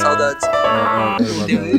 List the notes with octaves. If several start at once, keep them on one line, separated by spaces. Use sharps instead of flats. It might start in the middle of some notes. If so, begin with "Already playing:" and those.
Already playing: E4
E5
D5
A3 C#5
A#3
A3
G3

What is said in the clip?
Saudades. Era, era- era uma bela.